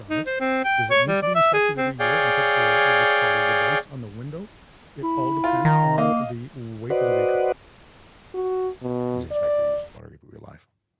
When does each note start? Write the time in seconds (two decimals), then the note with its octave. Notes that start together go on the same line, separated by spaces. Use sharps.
0.10 D#4
0.26 C5
0.40 C4
0.64 G5
0.90 C#5
1.07 G3
1.22 D5
1.35 E5
1.54 G#4
1.77 C4
1.99 G#4 C#5 D5 F5 G5
5.03 E4
5.44 F4
5.65 D#3 A#5
5.98 A#3 D#5 F5
6.90 F#4 B4 C5 D5 D#5 F#5
8.34 F#4
8.82 B2
9.31 D5